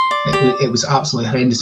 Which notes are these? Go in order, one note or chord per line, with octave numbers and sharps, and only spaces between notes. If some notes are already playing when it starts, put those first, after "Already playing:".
Already playing: C6
D5
G4